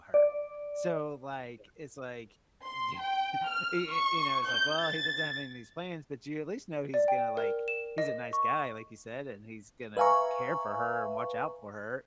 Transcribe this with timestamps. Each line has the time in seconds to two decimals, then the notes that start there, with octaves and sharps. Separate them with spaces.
0.14 D5
2.64 C6
2.99 G5
3.46 F6
3.90 C#6
4.46 G6
4.82 A6
6.94 D5
7.08 G5
7.37 A#4
7.68 E7
7.98 D#5
8.33 C#6
9.97 B4 E5 F5 G#5 A#5 C#6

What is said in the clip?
her. So, like, it's like, you know, it's like, well, he doesn't have any of these plans, but you at least know he's going to, like, he's a nice guy, like you said, and he's gonna care for her and watch out for her.